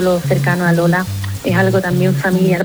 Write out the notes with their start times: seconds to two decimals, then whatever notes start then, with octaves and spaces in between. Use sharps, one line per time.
0.24 C#3
0.66 E3
1.07 G2
1.49 A#2
1.91 C#3
2.33 F3
2.44 E3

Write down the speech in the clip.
lo cercano a Lola es algo también familiar